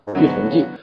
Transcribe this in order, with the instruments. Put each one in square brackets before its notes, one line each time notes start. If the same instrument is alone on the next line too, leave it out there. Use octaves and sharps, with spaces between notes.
[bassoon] G#2
[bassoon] F#2 [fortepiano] D3 F#3 B3 F#4
[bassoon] G#2
A2
C#3